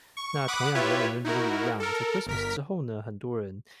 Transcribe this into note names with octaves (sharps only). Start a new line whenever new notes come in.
C#6
F#5 B5 D6 D#6 F#6
E4 F4 G4 B4 C#5 E5
D#4 E4 F#4 A#4
A4 A#4
G1 A#4 B6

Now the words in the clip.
那同样的，在伦敦这边也一样啊，在 Christmas 之后呢，很多人